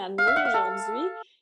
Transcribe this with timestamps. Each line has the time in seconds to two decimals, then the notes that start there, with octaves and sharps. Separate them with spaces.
0.18 F5
0.27 E5
0.36 F#5
0.45 F5
0.54 A4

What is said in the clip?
à nous aujourd'hui.